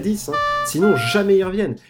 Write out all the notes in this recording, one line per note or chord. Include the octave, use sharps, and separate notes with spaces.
D5
F5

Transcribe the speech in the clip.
10, hein. sinon jamais ils reviennent.